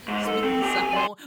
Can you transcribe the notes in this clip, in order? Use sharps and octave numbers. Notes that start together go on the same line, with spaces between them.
G#2
A4
C4
G4 G#5
G#5
D5 C6